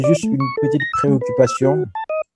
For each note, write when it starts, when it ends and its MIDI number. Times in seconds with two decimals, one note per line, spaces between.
0.04 0.16 74
0.23 0.34 57
0.40 0.56 85
0.57 0.75 69
0.80 0.92 94
0.93 1.03 88
1.08 1.17 56
1.21 1.45 71
1.47 1.57 88
1.62 1.83 66
1.95 2.04 81
2.09 2.22 75